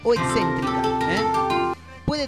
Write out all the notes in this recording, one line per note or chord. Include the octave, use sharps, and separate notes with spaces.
C3 F3 C5
A4
A#4
G4 A4
A4
A#4
A4
G4
F4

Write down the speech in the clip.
o excéntrica. ¿eh? Puede